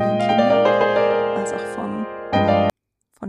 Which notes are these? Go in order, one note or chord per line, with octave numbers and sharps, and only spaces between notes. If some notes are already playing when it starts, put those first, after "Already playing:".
Already playing: A#2 G#3 D#5 G5
F5
G5
D5 F5
A#4 D5
G#4 C5
G#4 C5
A#4 D5
A#4 D5
G2 F3 G#3 D#5 G5
D5 F5